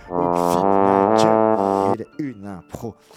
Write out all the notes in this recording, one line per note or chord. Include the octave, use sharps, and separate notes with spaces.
F2
G2
A2
G2